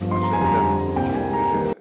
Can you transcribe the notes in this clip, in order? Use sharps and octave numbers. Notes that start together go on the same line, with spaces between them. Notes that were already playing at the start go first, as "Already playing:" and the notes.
Already playing: G1 G2 F3
C6
A#5
G#5
F2 D3 G3 A#5
C2 C3 G3 A#3 G5
G#5
A#5
D#3 G3 A#3